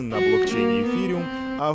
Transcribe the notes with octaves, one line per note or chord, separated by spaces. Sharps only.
F#4
A#3
B3
C4